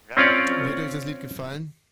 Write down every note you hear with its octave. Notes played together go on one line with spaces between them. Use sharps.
C4 C#4 F4 C#5 D5